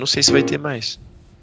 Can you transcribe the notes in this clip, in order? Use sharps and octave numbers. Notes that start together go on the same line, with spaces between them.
A#2 G#3 C4 C#4 F4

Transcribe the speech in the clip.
não sei se vai ter mais,